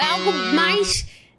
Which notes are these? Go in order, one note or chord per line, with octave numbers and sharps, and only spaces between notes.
F#3